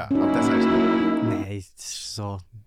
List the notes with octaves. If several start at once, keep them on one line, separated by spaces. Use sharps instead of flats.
C#4
F#3 A#3 D#4 E4
C#4
D#4